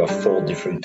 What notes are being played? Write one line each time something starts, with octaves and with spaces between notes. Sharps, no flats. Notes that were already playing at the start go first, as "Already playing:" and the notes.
Already playing: G#3
G3
G#3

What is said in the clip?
have four different